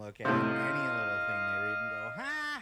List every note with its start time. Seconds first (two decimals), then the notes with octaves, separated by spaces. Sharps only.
0.25 A2 C3 D#5 F5